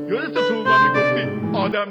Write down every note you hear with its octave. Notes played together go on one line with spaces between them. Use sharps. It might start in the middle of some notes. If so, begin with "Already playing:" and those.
Already playing: D3
B4
C3 C5
D3
B2 D5
C3
G#2
A2
E3
F3